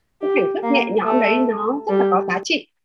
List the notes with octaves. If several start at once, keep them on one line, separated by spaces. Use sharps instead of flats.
G4
A#3
A3
G3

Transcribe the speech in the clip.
cái khoảnh khắc nhẹ nhõm đấy nó rất là có giá trị